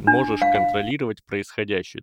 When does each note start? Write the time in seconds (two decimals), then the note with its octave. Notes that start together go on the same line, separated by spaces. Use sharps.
0.07 D4
0.42 F5
0.55 F5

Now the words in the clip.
можешь контролировать происходящее.